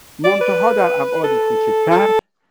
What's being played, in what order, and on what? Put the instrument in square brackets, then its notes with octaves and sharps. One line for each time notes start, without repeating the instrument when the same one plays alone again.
[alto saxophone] D5
B4
A4
A4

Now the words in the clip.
منتها در ابعادی کوچکتر